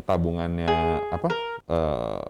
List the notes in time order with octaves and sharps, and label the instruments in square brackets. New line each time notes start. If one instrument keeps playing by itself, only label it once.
[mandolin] G#4
A#4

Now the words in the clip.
tabungannya apa? eh,